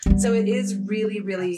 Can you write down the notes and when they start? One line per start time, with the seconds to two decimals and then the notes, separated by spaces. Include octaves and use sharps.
0.06 G3 B3